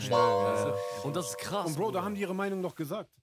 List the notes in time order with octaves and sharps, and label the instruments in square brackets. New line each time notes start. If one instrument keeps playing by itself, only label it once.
[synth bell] B4 D5 F5 A#5 C6 C#6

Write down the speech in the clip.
schnell, ja, weißt du? ja. Und das ist krass. Und Bro, da Bruder. haben die ihre Meinung doch gesagt.